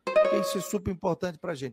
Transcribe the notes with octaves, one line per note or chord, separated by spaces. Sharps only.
C5
D#5
C#5